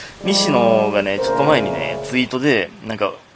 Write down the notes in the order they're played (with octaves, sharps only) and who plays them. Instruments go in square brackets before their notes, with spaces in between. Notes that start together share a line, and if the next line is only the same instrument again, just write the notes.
[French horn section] F3 G3 G#3
[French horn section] A#2 C#3 A3 [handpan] A#4 C5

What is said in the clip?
西野がね、ちょっと前にね、ツイートで、なんか、